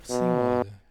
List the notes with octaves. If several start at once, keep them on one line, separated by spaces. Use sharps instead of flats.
B2